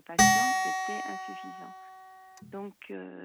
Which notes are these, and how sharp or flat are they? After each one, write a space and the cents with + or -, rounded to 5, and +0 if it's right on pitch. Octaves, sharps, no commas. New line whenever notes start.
F#4 +30